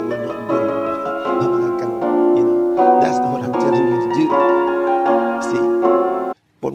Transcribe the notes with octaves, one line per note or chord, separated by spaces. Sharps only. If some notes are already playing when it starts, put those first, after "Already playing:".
Already playing: G#3 E4
D5
D#5
G#3 C#4 E4 D#5
D#5
E5
F5
G#3 C4 F4 E5
F3 A#3 D4
F#3 B3 D#4
F3 A#3 D#4 G#5
A5
A#5
A#5
G#3 C#4 F4 B5
A5
A#5
G#5
G5
A#3 C#4 F4 G#5
F#3 A3 C4 F4